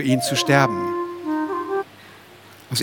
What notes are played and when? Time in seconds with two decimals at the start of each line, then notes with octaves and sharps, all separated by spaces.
0.09 D#5
0.16 F5
0.26 C#5
0.36 F4
0.45 D#4
0.54 F4
1.24 D#4
1.48 G4
1.53 F4
1.68 G4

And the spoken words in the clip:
ihn zu sterben. Aus